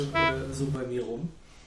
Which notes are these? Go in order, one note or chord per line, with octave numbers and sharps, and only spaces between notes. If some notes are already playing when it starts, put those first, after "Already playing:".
Already playing: D3
E2 E4
D3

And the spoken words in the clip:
oder, so bei mir rum.